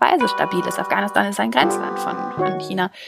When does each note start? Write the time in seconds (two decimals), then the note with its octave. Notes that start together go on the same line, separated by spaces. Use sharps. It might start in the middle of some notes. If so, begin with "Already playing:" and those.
0.21 G3 F#4 B4
1.61 G3 B3 C4 F4 G4 A4
2.37 D#3 F#4 C#5